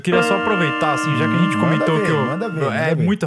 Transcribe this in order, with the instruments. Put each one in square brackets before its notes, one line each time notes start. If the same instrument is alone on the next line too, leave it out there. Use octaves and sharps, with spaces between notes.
[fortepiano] A#3 [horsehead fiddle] D#4 [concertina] D5 C6 [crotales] F6 E7 F7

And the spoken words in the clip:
queria só aproveitar, assim, já que a gente hum, comentou ver, que eu, ver, é muito